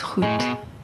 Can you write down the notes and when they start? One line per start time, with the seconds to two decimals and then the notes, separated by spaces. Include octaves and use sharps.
0.22 A2 G#3
0.39 B2